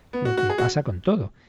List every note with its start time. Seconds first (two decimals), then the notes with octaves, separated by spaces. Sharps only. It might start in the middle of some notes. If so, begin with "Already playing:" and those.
0.13 B3
0.25 F#4
0.37 F#4
0.50 G#4
0.58 F#4